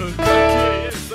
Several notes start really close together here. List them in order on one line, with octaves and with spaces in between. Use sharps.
E4 E5 A4 D5